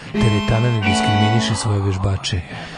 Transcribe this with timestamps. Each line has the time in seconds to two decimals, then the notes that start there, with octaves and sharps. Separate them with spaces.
0.14 G#3 A3 C6
0.82 A3 C#4 B4 F#5 D7 E7 F7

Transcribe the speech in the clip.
Teretana ne diskriminiše svoje vežbače.